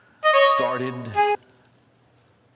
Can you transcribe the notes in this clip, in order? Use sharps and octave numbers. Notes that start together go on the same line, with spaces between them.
D#5
C#5
G#4